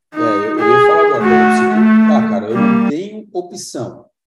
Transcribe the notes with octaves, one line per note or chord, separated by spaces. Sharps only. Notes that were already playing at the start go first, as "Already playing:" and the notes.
D#4
G#4
A3 F#4
A3
G3 A#3